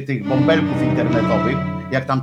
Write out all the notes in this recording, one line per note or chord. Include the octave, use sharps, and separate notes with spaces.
G2 D#3 F#3 D4
F2 C3 E3 G3 D#4
F2 D3 F#3 E4